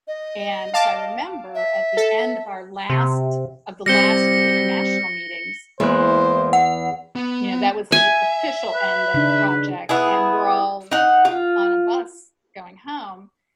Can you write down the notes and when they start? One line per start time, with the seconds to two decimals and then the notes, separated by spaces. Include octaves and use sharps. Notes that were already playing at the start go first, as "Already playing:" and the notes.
0.08 D#5
0.74 F5 A5 D6
1.55 E5
1.97 A4
2.90 C3
3.86 G3 C4 A#6 C#7 G7
5.80 E2 G#3 A#3 E4 C5 F#6
6.53 F#5
7.16 B3
7.92 E5 G#5
8.75 B4
9.14 C#3 D4 D#4
9.89 B3 E4 G#4
10.91 D#4 F#5
11.25 F4